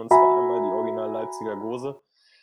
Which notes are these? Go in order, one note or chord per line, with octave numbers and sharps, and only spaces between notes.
F#4 E5 G#5 A#5 B5